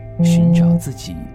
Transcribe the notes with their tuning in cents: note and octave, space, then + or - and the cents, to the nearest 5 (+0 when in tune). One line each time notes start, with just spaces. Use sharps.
F3 -45